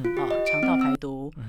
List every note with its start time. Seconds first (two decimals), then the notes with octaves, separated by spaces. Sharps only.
0.05 F4
0.17 G4
0.31 D#5
0.47 D7
0.63 C4
0.81 E6